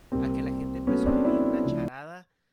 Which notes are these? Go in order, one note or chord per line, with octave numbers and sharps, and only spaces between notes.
C2 A#2 G3 A#3 C4
A#2 F#3 A3 B3 C#4
C4 D4
D4 E4
D2 C#3 F3